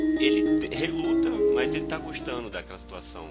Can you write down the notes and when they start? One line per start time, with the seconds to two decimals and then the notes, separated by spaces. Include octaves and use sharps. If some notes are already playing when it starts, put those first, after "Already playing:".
Already playing: G#3 D#4 E4
0.16 D#4 G#4
0.46 D#3 D#4
0.75 D#3 E4
1.04 C#4 E4
1.33 G#3
1.63 D#3
1.91 F#4
2.20 E4